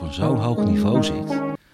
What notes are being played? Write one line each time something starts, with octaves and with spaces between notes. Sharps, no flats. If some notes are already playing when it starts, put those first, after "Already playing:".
Already playing: C#4
D#3
G#3
D#3
C#4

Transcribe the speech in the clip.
een zo hoog niveau zit,